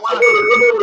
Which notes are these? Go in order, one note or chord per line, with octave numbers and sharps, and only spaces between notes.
C#7